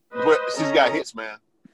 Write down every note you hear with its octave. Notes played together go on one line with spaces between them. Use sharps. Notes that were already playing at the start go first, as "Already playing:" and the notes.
B4 C5 D#5
C#4 A4 D#5 A#5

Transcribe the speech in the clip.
But she's got hits, man.